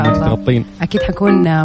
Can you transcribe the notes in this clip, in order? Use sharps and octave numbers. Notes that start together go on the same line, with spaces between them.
G3 D4 D5
C5
G3 C4 F4